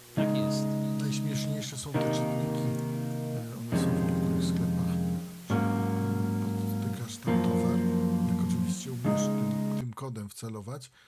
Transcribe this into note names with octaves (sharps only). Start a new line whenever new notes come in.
C#3 G#3 D#4
C3 D#3 A#3 D#4
F2 C3 D#3 G#3 C#4
G#2 F#3 A#3 C#4
F#2 F3 A#3
C#3 G#3 D#4